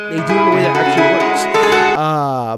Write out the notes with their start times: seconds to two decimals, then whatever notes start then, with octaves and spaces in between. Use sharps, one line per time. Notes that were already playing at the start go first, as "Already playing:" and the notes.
Already playing: G#3
0.18 A2
0.29 E4 G#4
0.52 C#3
0.64 G#4
0.75 F#4 A4
0.86 C#4
0.97 E4 G#4
1.20 G#3 F#4
1.54 G#3 A4
1.63 G#4
1.72 F#4 A4